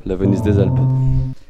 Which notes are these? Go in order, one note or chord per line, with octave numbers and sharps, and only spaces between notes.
A#2
A2
F#2
B2
C3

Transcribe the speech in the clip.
la Venise des Alpes.